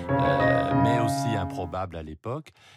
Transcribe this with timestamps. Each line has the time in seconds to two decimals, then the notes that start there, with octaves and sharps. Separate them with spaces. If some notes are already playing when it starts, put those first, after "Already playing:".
Already playing: F2
0.09 C#3 C#5
0.25 C#5
0.40 C#3 D#5
0.71 C#3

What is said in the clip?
euh, mais aussi improbable à l'époque.